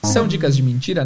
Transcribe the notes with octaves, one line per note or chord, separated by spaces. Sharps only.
G#2
C4
G#3
D#3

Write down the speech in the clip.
São dicas de mentira?